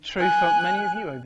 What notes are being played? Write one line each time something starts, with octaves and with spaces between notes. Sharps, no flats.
G#5 F#6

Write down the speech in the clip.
true for many of you over